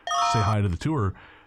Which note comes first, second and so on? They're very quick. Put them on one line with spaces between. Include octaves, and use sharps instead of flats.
F5 D#6 C#6 E6 A#5